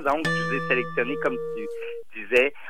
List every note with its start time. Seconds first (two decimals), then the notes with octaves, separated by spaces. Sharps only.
0.25 E3 B4 D5
1.07 A#4